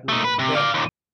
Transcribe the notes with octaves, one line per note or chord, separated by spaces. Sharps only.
A3 D#4
B4
C3
D5 F5
D#2 A#2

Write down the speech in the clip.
Genau. Ja.